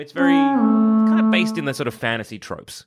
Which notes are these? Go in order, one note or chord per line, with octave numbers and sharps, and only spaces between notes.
C#4
A3